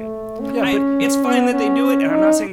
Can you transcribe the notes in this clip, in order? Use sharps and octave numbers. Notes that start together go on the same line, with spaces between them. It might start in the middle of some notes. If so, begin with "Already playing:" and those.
Already playing: A3
C#4
B3
C#4
D#4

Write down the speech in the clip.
it. Yeah, I- but- it's fine that they do it, and I'm not saying